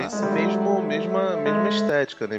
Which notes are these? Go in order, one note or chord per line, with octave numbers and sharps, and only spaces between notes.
G#3 A4 C5 E5
G3
F#3
G3
G#3